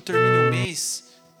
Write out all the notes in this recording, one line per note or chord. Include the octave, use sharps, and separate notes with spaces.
B2 A4